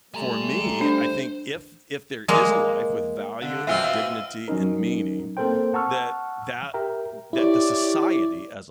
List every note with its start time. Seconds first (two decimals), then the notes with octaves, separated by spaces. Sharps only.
0.15 G3 A3 G#5 A#5
0.81 D4 C5
2.28 G#3 A#3
3.42 D3 F5
3.67 B2 C4 F4 E5 G#5 E6 F6 D#7
4.48 F#3 C#4 D#4 A#4
5.37 A#3 C4 A4 A#4 C5 G5
5.74 F#5 A5 A#5 C#6 E6 F6
6.74 G4 A#4 E5 G5 A#5
7.33 E4 G4 C#5 D5